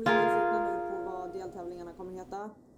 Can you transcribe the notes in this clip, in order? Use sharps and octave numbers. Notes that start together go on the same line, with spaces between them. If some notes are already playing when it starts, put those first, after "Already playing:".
F4 G#4 A#4